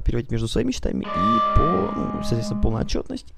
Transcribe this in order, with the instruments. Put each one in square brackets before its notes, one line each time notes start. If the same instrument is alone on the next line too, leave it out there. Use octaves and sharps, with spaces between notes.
[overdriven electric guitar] G#3 D5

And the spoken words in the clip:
переводить между своими счетами и по, ну, соответственно, полная отчетность